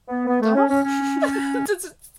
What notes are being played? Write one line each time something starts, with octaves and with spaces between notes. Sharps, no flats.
B3
B3
A3
C#4
C#4
C#4